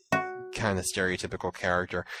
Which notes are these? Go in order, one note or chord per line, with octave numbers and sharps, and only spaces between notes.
F#4